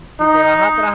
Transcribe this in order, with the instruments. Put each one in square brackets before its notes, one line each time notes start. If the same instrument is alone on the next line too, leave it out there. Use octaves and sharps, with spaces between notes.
[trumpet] D#4